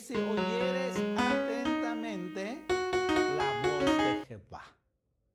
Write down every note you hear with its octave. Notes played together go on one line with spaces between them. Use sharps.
G#3
F#3
F#3
G#3
B3
C#4
D#4
F#4
F#4
D#4
F#4
G#4
F#4
C#4
D#4
G#4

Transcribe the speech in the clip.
si oyeres atentamente la voz de Jehová,